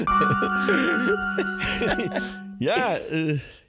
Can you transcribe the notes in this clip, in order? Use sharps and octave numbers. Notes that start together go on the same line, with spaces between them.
G3 F#4 D6 F6 F#6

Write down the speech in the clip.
Ja, äh,